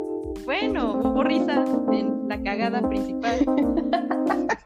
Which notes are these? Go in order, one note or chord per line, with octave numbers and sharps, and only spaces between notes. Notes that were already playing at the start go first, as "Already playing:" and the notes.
Already playing: D#4 F4 G4 A4
C4 D#4
A#3 D4
A3 C4
A3 C4
A#3 D4
C4 D#4
D4 F4
C4 D#4
A#3 D4
A3 C4
A3
G3
A3
C4 D#4
C4 D#4
A#3 D4
C4 D#4
D4 F4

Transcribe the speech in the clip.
bueno, hubo risas en la cagada principal.